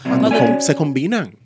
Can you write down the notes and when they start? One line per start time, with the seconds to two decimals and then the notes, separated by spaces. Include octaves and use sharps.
0.05 C3 F#3 G3 C4
0.31 C#4 F#4 C#5 D5 G#5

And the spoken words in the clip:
Cuando, se combinan.